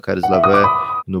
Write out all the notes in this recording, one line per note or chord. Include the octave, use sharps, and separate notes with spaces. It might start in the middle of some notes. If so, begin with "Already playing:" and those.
F#5
E5
D#6
D6
B5